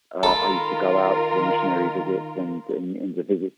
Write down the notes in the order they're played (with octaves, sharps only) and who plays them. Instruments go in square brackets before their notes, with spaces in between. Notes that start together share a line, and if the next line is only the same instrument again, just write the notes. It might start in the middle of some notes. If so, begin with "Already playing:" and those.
[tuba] D#3 [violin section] F4 A#4 [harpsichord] A4 [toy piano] A#5 B5